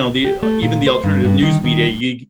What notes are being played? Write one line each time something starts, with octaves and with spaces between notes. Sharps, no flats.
G4
A3
A#2
C5
G2
G2
D#3
D#3